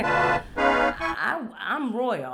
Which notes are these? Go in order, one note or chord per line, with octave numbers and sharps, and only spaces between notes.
D2 B2 D3 F4 B4 A5
G#3 B3 C#4 D#4 B4 F5
E4 G#5 C#6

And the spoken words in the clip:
I, I'm royal.